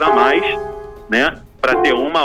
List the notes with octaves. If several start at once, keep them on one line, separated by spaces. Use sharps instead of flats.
G4 G#4 E5 F#5 G#5 C6
F4 F#4 A4 G5 C6